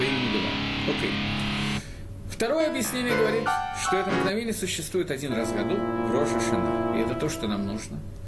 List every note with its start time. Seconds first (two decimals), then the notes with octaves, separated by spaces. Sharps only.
0.01 G#2 C#3
2.60 E4
2.84 G1
3.09 D3 F4 B4 C5 C7
3.46 F#5 G5 A5 D6 F6 F#6
3.84 F#5 G5 C#6 E6 F#6
4.09 A2 C#3 E3 C#4 F#4
5.29 A#2 C4 D4 E4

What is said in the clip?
имени Белам. Окей. Второе объяснение говорит, что это мгновение существует один раз в году, в Рожа Шана. И это то, что нам нужно.